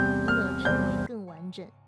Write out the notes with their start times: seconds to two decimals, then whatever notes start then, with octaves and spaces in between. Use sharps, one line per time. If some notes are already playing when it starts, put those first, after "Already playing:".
Already playing: E2 C3 G3 C4 G6
0.28 F6
0.65 E2 C3 G3 C4 G6